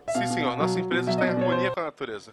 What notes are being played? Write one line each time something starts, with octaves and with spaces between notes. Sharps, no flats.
E5
B2 F5
B2
B2
F#3
F#3
B2
F#3 E5
D#5
B2
D5
B2 C#5
C5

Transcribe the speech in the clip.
Sim, senhor. Nossa empresa está em harmonia com a natureza.